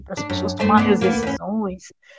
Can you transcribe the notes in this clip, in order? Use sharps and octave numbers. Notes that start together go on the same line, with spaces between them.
D4
F#2
F#2 A3 C5
B3 D4
A#3 B3
E2 C#4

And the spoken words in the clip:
para as pessoas tomarem as decisões